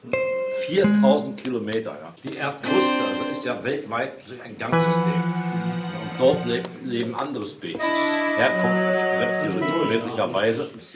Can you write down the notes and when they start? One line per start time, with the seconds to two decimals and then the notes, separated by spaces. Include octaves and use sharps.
0.13 C5
0.84 G#3
2.63 C4 D4 C5
4.72 E3 F3 B4 F#5 G#5
7.79 D4 E4 D#5
8.56 F#3
9.62 E5 B5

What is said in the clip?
4000 Kilometer, ja. Die Erdkruste, also ist ja weltweit ein Gangsystem. Und dort le leben andere Spezies. Herkunft Reptilien möglicherweise.